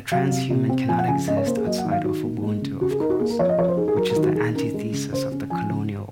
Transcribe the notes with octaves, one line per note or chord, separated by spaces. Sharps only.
F#3 F5
C3
C3
C4
F3 G#5
F#5
C#3 G#5
C#4 D#5
C#5
A#3 C5
G#4
F#3 D#5
F#5
D#3
F5
D#4 F#4
A#3
G#3
C#3
C#3 F#4
G#4
D#4 A#4
F#4
A#3 G#4
A#4
F3 C#5
D#5
F3 C#5
C5
D#4 G#4
G#4
F#3 A#4
A#4
D#3
F#4
D#3 G#4
C#4 A#4
G#3
C#3
C#3 C5
C#4
F3 G#5
C#3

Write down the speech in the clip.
transhuman cannot exist outside of Ubuntu, of course, which is the antithesis of the colonial